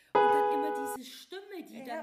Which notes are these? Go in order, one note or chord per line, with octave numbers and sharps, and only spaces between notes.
G#4 B4